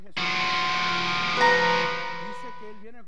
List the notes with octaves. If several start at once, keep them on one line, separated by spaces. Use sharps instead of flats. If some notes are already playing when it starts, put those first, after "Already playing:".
F3 F#4
B4 A#5